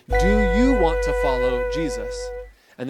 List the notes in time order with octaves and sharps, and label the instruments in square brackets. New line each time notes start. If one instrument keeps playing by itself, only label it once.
[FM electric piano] G1 F#5 B6 [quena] B4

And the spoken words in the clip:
Do you want to follow Jesus? And